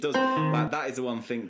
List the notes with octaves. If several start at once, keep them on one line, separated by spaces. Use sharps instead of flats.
C4 C5
D#3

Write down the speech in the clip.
Does like that is the one thing.